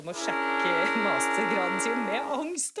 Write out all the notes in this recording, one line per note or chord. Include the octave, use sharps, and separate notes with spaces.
C#4 D4 E4 G#4 A#4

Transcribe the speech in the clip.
om å sjekke mastergraden sin med angst.